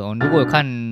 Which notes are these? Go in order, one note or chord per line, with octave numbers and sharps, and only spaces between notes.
C2 B2 B3 D4 F6 A6